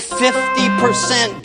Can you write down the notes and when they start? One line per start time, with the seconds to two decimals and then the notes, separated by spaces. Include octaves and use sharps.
0.12 F4 C5
0.35 C4
0.58 G3
0.80 B2
1.03 F4